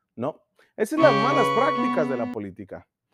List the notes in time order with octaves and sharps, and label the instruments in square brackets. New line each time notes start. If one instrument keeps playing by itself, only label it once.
[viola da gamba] C#3 G4 [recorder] C#6
[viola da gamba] B4
B3